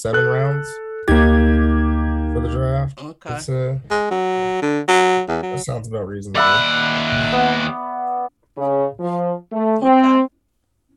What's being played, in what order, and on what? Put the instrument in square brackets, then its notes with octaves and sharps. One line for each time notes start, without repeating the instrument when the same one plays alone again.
[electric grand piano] A4 F#6
[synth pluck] D2 D#4 G#6 [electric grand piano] A#3 G4
[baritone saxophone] G#3
F#3
D3
F#3
E2
F#3
[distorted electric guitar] D#2 F#5 [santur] D5 E5 B5
[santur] B3
[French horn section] C#3
F3
A3
C4